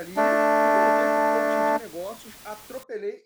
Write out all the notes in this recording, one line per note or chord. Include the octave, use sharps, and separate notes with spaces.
A3 D4